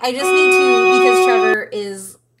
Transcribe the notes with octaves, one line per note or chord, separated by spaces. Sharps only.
F#4 D#6